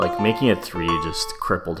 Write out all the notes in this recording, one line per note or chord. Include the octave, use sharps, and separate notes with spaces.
F4
A5
A4
C#6